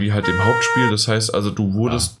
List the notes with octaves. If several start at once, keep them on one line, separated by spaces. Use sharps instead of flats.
A#4 A#5